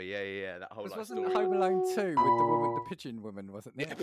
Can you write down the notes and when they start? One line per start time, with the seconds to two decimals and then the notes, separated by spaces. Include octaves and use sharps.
1.12 F#4
2.17 A#2 B5